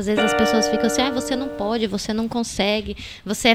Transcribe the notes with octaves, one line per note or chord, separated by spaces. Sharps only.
D4 A#4 D5 F5 F#5